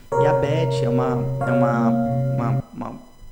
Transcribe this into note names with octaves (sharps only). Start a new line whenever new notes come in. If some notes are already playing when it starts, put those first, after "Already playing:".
C3 A#4 C#5
C3
C3
C3
C3 C#5 F5
A#3
C3
C3